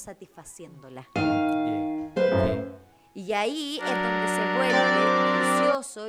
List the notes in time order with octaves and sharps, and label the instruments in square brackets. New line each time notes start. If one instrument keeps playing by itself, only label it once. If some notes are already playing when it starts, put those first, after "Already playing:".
[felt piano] D#3 D#7 [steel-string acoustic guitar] F5
[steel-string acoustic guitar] B4 C5 F5
[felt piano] F#2 A2
[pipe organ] F#3 D4 A#4
[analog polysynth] C4 D5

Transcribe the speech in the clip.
satisfaciéndola. Ok, ok. Y ahí es donde se vuelve vicioso